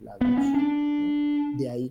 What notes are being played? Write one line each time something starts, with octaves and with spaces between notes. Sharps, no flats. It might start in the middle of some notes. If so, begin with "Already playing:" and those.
B3
C#4
D4